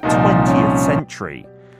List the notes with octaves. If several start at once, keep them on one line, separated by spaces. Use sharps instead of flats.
C2 A#2 F3 D#4
C#4